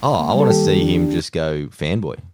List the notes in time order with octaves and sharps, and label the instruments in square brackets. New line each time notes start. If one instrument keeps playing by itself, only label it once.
[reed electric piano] A#3
G3
A4
D#3 G4
D#3
D4
D4